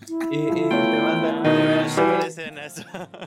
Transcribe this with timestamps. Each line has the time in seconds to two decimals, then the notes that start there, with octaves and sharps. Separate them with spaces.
0.09 E4
0.50 F3
0.71 A3 B3 F4 C#5 G5
1.44 B2 D#3 D#4
1.97 G3 E4 F#4 B4 D5 G#5